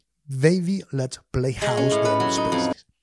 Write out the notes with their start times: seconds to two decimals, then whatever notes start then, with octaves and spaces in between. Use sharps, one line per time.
1.62 G#3
1.77 C#4
1.91 A2
2.05 B4
2.20 F#3
2.37 D#4
2.52 F2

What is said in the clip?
Baby Let's Play House de Elvis Presley.